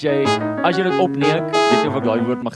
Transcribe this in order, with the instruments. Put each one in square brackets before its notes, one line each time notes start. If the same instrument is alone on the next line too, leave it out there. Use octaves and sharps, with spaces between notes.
[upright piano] D#4
[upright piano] A2 [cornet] G#4
[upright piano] D#4
C#4
F#4
[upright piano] C#3 [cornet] G#4
[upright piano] C#3
[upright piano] D#3 [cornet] G#4
[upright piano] E4
[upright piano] E4 [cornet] G#4
[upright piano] A3
A2
B3
B3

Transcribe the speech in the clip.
jy as jy dit opneek. Weet nie of ek daai woord mag